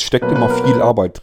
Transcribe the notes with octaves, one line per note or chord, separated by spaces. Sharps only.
B2 F#3 A#3 B4
B4
A#4
B4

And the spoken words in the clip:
steckt immer viel Arbeit